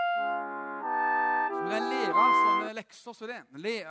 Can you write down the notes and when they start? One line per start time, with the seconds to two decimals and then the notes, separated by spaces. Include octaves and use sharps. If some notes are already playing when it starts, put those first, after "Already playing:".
Already playing: F5
0.16 G#3 C#4 F4
0.81 B3 D#4 G4 A5
1.48 B3 E4 G4
1.80 G#5
2.12 B3 E4 G4 C6